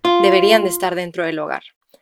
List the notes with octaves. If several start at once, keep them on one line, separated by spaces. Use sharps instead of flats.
F4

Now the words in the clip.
deberían de estar dentro del hogar.